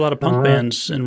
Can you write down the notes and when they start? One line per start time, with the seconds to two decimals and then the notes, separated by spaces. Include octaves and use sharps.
0.22 C#3
0.28 B2
0.42 C#3